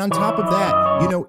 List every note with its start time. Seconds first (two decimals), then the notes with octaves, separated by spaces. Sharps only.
0.11 E3 C#5
0.29 E5
0.38 E3
0.48 D#5
0.61 E5
0.66 F#2 D#5
0.86 C#5
0.95 C#3